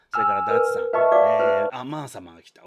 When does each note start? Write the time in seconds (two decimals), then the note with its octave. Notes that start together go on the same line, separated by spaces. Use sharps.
0.14 G#5 E6 F6
0.49 A#4 B4
0.93 B4 D#5 E5 A5 C#6
1.12 D5 F5 D6
1.40 B4 C5